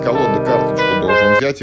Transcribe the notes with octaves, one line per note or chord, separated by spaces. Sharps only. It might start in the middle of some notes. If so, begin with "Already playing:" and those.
Already playing: C3 D#3 G3
A4
A4
B4
G#3 C5